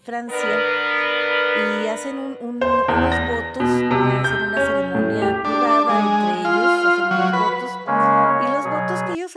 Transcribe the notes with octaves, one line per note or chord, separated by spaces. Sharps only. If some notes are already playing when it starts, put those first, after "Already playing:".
B3 D4 A#4 B4
C5
E2
A#6
B2
C3
G6
C#4
A2
G4
D4
G#3
F4
F#3
B4
C#3 G#3 A#3 C#4
C#5
B2 F#3 G#4